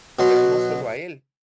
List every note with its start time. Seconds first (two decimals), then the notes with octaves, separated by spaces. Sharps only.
0.19 B2 F#3 C6